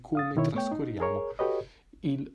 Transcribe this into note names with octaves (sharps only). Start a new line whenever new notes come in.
F5 D#6 A6
B2 D#3 E4 C#5
A3 B3 C#5 G5
D#4
G#4 A#4 C#5
F#4 G4 A4 B4 C#5 D#5